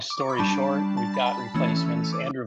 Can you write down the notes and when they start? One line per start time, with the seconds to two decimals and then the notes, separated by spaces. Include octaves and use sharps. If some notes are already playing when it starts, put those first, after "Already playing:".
0.10 D6
0.20 C#6
0.29 B5
0.39 G3 D4 A5
0.97 A5
1.14 B5
1.26 A5
1.54 E3 A3 C#4 E6
2.13 D6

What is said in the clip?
story short, we've got replacements. Andrew